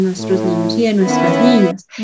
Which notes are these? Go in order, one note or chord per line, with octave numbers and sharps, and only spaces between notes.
A2
D#3 A#3 B3 C#4 E4